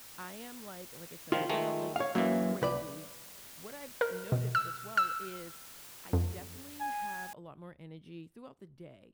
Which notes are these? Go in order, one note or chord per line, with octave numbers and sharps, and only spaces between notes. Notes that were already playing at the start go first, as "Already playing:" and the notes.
D#3 F3 F4
D#3 G#3 A3
C#5 F5
F#2 E3 F#3 A#3
C2 B4 D5
A#4
B2
E6
E6
F2
G#5